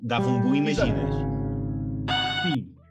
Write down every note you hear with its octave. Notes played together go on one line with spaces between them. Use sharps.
G3
G#1 C#3
F#5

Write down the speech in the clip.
Dava um bom imaginas. Sim.